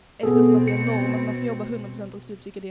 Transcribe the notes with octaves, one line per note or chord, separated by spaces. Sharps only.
B2 B3 C4 G#4 A4
C#7